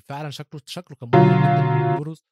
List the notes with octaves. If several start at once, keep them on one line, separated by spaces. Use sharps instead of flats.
B2 D3 F#3 F4